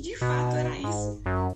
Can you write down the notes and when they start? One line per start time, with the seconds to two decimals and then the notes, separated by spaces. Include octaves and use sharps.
0.21 B2
0.83 G#2
1.26 F#2